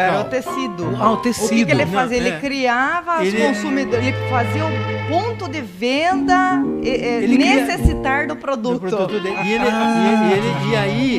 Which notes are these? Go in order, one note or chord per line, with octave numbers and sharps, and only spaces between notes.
E5
F4 C6 C#6
B1
A#4 B4 G5 C6
G#4 C#5
F#5 A#5
G#3 F#4
G#2 A4
F#1
C#3
D#2
G1
F#2
A#2
F4
G#5
C#3